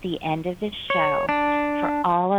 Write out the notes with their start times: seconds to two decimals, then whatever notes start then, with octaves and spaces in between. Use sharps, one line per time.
0.90 C#5
1.29 D4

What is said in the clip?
the end of this show for all